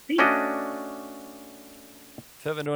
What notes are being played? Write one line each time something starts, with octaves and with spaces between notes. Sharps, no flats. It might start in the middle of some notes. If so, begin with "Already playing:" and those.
A3 C#4 D4 F#4 D5 D#5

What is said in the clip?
see. Før vi nå